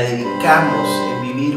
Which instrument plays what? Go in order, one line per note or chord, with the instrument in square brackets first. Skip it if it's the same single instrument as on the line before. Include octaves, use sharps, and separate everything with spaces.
[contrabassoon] G2 [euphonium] G3 [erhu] C5 [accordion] B5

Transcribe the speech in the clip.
dedicamos en vivir